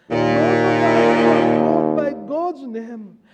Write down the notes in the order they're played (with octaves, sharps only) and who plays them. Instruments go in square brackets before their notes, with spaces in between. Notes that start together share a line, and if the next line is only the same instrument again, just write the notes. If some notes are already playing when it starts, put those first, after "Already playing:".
[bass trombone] D#2 [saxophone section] A#2